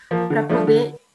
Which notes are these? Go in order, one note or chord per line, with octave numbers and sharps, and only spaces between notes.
F3 A#3
D3
F3 A3 D4
D3